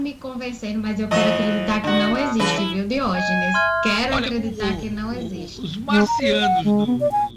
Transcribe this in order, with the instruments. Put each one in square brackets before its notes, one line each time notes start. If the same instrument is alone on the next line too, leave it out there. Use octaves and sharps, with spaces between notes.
[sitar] E3 F3 D#5
D3 F#4
B2
C#3 E3 B4
E4
[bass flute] D#5 [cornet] G#5
[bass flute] E5 [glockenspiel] C6 F6 G#6
[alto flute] G#3
A#5
C#5
F#5
G#3
B3
D5
G#5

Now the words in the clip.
me convencendo, mas eu quero acreditar que não existe, viu, Diógenes? Quero Olha, acreditar o, que não existe. Os marcianos do,